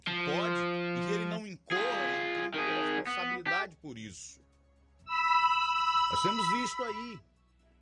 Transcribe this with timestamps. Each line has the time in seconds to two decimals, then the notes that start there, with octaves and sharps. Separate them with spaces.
0.07 F3
1.72 F4 G#4
2.54 D#3 G#4
3.07 B3
3.47 G4
5.05 B5 E6